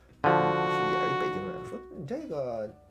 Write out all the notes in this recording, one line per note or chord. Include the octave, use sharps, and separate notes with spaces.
D3 F3 F#4